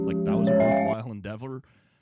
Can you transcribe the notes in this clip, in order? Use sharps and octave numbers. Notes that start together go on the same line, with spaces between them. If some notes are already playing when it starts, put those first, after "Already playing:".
Already playing: F3 G#3 C#4 G4
F3 G#3 C#4
C#5
E5
F5